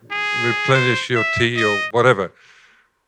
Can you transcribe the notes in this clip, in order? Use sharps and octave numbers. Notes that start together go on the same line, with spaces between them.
G#4
C5
E5
D#5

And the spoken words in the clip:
replenish your tea or whatever.